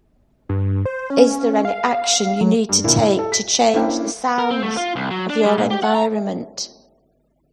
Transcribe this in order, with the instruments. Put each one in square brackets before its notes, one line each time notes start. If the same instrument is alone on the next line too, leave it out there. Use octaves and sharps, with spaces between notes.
[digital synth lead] G2
C5
C#4
F5
F#3
[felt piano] G2
A#2 D3 A#3 E4
E4
A4
B6
A#3 C#4 D4 E4 C5 G5
[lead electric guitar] A#4
C4
A3
F4
C2
F#3
D4
G3
A#2
G4
F#5
A#5